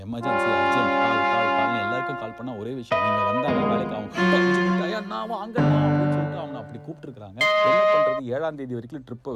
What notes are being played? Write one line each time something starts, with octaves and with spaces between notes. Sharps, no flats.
G3 C#4 F4
B4 D#5 E5
D#1 F2 G#3 A#3 B3 F4
F#3 F4
G1 D3
D#5 C6